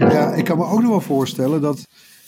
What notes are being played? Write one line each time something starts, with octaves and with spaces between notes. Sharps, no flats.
C#3 E3 F#3 G#3 A#3 B3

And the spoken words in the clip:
ja. ja. ik kan me ook nog wel voorstellen dat...